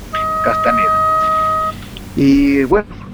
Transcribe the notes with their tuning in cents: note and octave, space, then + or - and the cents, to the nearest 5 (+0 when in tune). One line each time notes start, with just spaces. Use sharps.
D#5 +25